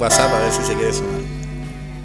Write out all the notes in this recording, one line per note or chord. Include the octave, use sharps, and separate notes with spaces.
G3 E4 F4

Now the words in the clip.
WhatsApp a ver si se quiere sumar.